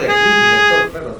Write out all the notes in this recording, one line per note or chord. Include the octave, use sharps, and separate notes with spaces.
G#4